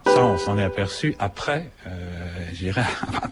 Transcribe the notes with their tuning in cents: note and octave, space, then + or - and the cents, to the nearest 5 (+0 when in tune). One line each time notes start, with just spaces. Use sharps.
G4 +10 B4 +0